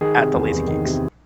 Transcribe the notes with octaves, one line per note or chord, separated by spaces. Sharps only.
D#3 G#4
C3
E2
E2
D#3
C3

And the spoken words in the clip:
at the Lazy Geeks.